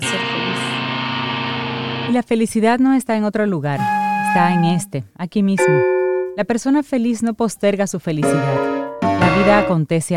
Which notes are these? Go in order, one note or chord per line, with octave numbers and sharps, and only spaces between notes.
C3 A#3
G3 G#5
F#4 C5 A5 A6 D7
C#3 A#4 D5
B5
G2
C2 D#4 C#5 D5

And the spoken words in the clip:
ser feliz. Y la felicidad no está en otro lugar, está en este, aquí mismo. La persona feliz no posterga su felicidad. La vida acontece